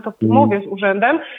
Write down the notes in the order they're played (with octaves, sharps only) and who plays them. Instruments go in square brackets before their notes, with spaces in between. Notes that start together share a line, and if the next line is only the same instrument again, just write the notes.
[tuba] A2